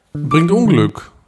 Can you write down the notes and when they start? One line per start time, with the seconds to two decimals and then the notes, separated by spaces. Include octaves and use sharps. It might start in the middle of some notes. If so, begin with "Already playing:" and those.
0.15 D3
0.31 D6
0.49 F#3
0.65 D#3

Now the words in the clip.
Bringt Unglück.